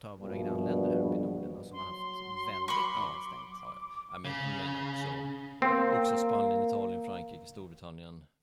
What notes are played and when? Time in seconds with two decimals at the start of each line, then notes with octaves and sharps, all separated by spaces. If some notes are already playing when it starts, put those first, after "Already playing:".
0.19 A#1 G2 B2
1.73 F#3 C6
2.68 B5 C#6 D6
4.25 C#3
5.62 A#3 C4